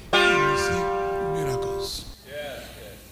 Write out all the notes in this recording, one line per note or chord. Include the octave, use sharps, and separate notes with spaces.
G3 F4 G4